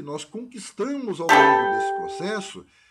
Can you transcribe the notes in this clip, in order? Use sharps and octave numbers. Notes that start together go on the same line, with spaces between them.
G4 A4 B4 G5